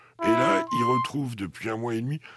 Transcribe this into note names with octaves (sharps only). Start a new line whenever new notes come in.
E4
C6